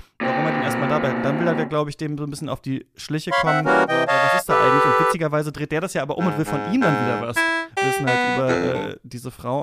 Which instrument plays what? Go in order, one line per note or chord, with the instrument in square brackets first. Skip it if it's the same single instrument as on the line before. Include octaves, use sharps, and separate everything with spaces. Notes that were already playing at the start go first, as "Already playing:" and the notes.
[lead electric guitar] A#2 C4
[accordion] C#5 F5 B5 C6
C4 E5 F#5
E3 G3 A#3 C#4 F#4 A#4
C3 E3 D#5 G5
C#5 D#5 F5 A5
G4 A4 B4
[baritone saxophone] G#2
G#2
G#2
E4
G4
B3
F2
G2